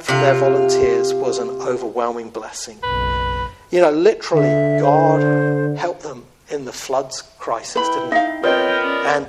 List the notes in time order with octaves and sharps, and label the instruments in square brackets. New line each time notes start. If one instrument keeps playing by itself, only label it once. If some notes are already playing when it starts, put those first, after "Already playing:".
[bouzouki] C3 F4
[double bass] F#1 B1 [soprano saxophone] B4
[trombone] D3 [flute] E5
[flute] C5
[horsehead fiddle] E4 G5 [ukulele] B4 B5
[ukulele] D#4 F5 [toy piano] E5
[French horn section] B3 A#4 [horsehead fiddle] C4 G5 [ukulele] F4 [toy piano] B4 C#5 D#5
[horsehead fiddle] C#4 D5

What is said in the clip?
from their volunteers was an overwhelming blessing. You know, literally, God helped them in the floods crisis, didn't he? And